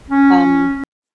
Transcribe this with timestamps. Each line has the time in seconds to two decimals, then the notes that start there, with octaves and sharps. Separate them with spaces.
0.10 C#4